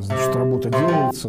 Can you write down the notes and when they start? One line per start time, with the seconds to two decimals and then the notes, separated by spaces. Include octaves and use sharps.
0.10 C3
0.72 C3 C6
0.88 F3
0.93 G5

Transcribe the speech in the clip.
значит, работа делается,